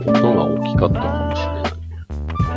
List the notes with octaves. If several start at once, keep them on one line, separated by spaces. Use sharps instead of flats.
B2 A3 C#4 D5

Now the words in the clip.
と音が大きかったかもしれない。